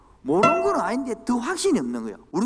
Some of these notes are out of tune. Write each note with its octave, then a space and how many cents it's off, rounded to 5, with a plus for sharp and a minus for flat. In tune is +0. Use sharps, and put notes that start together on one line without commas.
E5 +35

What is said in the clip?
모르는 건 아닌데 더 확신이 없는 거예요. 우리